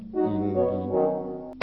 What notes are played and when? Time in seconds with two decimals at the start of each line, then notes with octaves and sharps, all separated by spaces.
0.14 F#3 D#4 F#4
0.53 B2 B3 F#4 C#5
0.90 D#3 F#3 C#4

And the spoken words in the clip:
inggih.